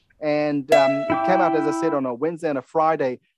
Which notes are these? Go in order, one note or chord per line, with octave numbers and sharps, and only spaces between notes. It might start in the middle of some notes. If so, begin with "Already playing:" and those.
E5
E4 G5 D6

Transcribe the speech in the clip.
And um, it came out, as I said, on a Wednesday and a Friday